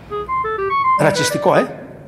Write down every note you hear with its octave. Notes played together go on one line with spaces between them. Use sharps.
G#4
C6
A4
G4
C#6
C6
G3
B4
D5
G#4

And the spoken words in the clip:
Ρατσιστικό, ε.